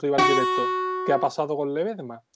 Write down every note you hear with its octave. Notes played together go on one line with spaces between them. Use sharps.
F#4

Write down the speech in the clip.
rival directo. ¿Qué ha pasado con Ledesma?